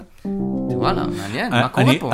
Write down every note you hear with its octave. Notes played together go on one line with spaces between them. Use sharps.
G3
C2
C4
B2
F3
G1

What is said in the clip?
אמרתי, וואלה, מעניין, מה קורה אני, פה?